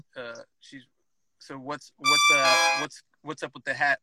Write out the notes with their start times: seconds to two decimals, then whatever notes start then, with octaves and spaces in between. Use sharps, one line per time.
2.05 D6
2.43 C#4 E4 C5 G#5